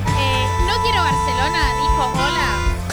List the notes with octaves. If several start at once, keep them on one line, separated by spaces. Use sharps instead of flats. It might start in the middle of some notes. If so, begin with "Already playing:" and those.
A4 B5
F4 B4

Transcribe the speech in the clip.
Eh, no quiero Barcelona, dijo hola.